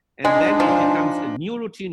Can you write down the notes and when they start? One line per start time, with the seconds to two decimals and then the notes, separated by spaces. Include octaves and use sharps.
0.24 G#3 D4
0.35 D#4
0.46 D4
0.58 F3 D#4
0.68 D4